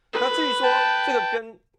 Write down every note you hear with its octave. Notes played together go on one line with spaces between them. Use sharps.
B4
G5 A5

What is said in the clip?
那至于说这个跟